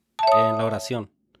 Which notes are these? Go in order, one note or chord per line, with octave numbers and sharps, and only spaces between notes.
C#5 E5 A5 D#6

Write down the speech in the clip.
en la oración,